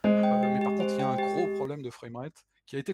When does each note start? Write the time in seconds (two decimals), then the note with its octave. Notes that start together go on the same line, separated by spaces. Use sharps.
0.04 G#3 C5
0.23 G5
0.43 G4
0.61 G4
0.80 C5
0.99 G5
1.18 G4
1.38 G4